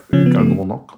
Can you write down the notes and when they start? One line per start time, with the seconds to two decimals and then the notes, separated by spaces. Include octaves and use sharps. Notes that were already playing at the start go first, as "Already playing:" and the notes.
0.13 C#3 F3 C#4
0.26 B3
0.39 A3